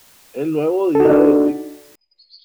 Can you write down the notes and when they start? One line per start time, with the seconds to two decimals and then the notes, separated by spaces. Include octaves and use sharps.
0.95 A4
1.00 F#4
1.05 D#4
1.10 D4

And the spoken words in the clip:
El Nuevo Día de hoy,